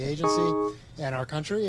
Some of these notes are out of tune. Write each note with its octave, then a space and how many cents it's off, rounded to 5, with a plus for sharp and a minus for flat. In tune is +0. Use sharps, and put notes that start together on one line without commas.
D#4 +0 G#4 +0 C#6 +0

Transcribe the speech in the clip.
agency and our country.